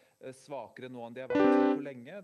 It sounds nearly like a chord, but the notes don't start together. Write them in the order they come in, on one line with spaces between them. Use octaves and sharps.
B4 D4 G4 C4